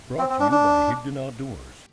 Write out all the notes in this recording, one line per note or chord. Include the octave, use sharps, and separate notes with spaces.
C4
C4
D4
D4